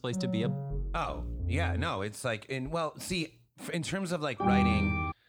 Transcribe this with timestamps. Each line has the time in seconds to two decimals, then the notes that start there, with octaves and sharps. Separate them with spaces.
0.13 F#3
0.42 C#3
0.70 F#1
1.08 A#1
1.39 F2
4.40 E2 G2 D#3 G3 G5 D6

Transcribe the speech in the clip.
place to be a. Oh yeah, no, it's like in well, see, in terms of like writing,